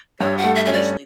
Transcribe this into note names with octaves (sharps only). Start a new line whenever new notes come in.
G2 C#5
F#5
A3
E5
C#4 E5
D5